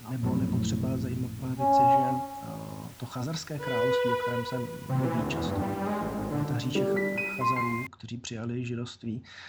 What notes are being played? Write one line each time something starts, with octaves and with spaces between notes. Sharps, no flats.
A#1 F#2 A2
C#4
B4
C3
E3
D2
E2
G2
G3
G#3
A1
G#1
D3
G3
B6
D#7
C6
C7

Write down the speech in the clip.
Nebo, nebo třeba zajímavá věc je, že eh, to chazarské království, o kterém se mluví často, jakoby ta říče Chazarů, kteří přijali židovství,